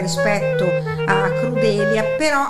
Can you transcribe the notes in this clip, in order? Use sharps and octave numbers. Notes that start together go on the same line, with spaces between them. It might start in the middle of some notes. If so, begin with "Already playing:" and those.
Already playing: E3
C#5
D#3 C5
B4
C5
A4
A#4
A#4
B4
C5
C5
C#5
C5